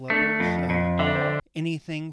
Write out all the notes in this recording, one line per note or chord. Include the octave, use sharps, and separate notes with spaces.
A3 D4
F2
F2
D3 E5
D5
C5
D5